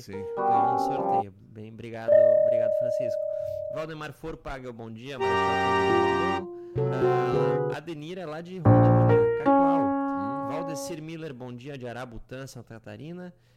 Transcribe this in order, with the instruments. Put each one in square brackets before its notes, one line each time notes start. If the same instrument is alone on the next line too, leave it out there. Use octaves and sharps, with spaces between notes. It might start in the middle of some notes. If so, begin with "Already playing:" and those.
[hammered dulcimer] A#4
G3 B3 F#4
C#4 F5
C3
F3 G3
[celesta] D5 D#5
[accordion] F#2 G4 A#5
[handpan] F4
[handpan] C3 A4 [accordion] F#3
[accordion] C4 [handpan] F#4 C5
[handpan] D3 G#4 B4
[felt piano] A#1
A#4
C#4